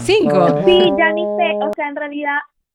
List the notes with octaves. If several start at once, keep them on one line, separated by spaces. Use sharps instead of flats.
D3
G3
G#3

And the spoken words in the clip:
cinco. Sí, ya ni sé, o sea, en realidad,